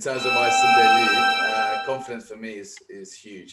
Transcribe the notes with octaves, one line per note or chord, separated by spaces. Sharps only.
G5 E6